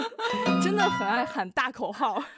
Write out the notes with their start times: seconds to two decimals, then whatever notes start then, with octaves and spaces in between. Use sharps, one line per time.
0.30 G#3 B4 B5
0.46 F#3 C4 F4 D#5 D#6
0.79 F5 B5
1.16 D#5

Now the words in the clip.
真的很爱喊大口号。